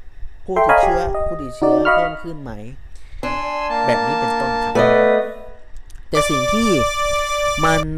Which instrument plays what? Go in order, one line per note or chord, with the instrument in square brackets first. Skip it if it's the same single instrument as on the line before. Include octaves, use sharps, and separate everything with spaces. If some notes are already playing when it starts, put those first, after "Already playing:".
[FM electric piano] A4 E5 G5 C6
C#5 D#5 F5 G#5 A#5 B5
G4
D#5
D#4 F#4 D5
D#5 F5 B5 C#6 F6
[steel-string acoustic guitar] D4 [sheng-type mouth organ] G#5 C6 E6
[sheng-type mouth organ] A#3 A5
[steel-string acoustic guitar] A3 D5 D#5 [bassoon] B3 [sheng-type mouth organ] B4
[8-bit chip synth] D5 D6